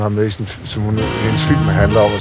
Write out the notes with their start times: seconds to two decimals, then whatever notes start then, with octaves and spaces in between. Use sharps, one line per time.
0.97 C4 A#4
1.28 D#3
1.90 A4 A#4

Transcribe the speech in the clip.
har med i sin, som hun, hendes film handler om, og